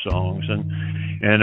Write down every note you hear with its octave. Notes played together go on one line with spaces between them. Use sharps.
G2 D#3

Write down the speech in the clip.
songs, and and